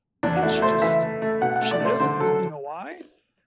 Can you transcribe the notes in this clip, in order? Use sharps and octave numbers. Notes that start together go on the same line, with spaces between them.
E2 D4
F#4
A3 E4
A3 C5
E3 E5
A3
A3
B2 F#5
F#5
A3
D5
A3 C5
D3 C5
F#3 A4